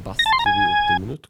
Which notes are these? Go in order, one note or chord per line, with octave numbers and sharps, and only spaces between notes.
A#6
A5
C6
A#5
G#5